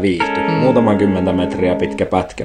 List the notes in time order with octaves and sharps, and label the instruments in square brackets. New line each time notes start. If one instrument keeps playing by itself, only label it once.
[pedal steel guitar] G#3 C#4 A4 A#4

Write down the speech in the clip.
viihtyi. Mm. Muutaman kymmentä metriä pitkä pätkä,